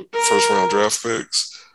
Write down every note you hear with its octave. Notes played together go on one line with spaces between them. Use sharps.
A#4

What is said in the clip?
first round draft picks